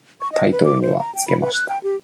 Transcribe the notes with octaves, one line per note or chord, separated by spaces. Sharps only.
C#6
D#5
B4
D6
C5
A#5
G5
B5
B4
F#6
G5
G4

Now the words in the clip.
タイトルにはつけました。